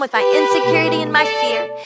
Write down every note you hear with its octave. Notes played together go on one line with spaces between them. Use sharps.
G4 B4
B2 A3
A4 D5